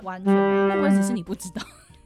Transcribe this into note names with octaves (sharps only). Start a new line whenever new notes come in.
G3